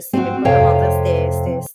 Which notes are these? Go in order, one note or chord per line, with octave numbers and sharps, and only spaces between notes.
C4 F#4
F2 C3 C#5 F5 G5